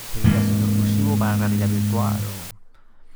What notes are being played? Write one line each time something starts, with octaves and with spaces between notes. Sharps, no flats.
G#2 E3 A#3